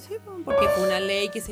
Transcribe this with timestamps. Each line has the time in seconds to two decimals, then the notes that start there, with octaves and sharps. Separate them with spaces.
0.50 C#5
0.58 D6
0.65 D5